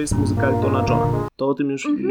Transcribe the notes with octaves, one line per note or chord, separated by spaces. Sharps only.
G2 A#2
G2 A#2 A#3
A#3
G#3
A#3
A#2 D3 A#3
A#2 D3
G#3